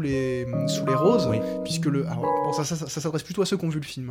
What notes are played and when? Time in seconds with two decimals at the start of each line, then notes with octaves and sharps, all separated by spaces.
0.13 C5
0.53 D#3 G3 C#4 C#5 D#5
0.87 D#3 D#5 C6 D#6
1.04 F#3 C4 D#4 A#4 B4 D#5
1.70 E3
2.22 D4 A#4 B4 C#5 G#5 B5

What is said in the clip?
les, sous les roses, Oui. puisque le. Alors, bon, ça, ça, ça, ça s'adresse plutôt à ceux qui ont vu le film,